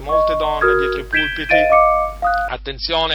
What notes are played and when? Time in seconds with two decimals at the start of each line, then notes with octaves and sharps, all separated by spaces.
0.09 D#5 C#6
0.61 F#4 A#4 D#6 F6 G#6
1.13 G6 G#6 B6 D7 E7 G7
1.49 C5 D#5 F5 A6 D7 D#7
1.70 D#5 F5 D6 C#7
2.22 F5 D#6 F#6